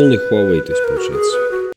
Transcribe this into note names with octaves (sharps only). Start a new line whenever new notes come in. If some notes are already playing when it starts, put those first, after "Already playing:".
Already playing: B4
B4
A#4
F#4
G#4
B4
F#4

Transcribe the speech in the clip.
Полный Huawei, то есть, получается.